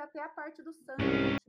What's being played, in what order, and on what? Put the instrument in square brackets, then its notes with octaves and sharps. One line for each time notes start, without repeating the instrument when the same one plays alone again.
[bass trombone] C2 [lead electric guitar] G#2 C#4